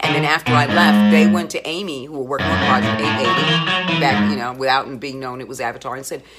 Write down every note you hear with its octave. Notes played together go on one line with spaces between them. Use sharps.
D#3
B2
G#2
F#2
F#2
G#2
A2
A2
F#3
D#3
E3
F#3
E3
G#2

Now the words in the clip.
And then after I left, they went to Amy, who were working on Project 880, back, you know, without being known it was Avatar, and said,